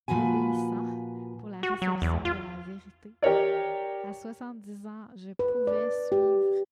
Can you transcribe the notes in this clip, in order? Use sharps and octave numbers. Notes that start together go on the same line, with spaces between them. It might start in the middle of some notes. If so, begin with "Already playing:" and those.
A#2 F3 F#4 B4 G#5
F#4
F#3
E2
F4
G4 A#4 C#5 D5
B4
D5
G4